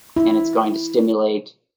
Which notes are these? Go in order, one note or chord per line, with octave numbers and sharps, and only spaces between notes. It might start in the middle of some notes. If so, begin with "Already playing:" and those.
E4